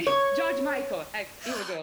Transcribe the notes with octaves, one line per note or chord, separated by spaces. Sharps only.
C#5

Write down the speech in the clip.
this. George Michael. Here we go.